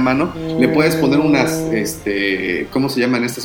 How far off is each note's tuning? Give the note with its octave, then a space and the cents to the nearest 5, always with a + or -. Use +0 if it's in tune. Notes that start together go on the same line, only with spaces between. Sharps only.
E3 -45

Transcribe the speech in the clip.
mano, le puedes poner unas, este, ¿cómo se llaman estas?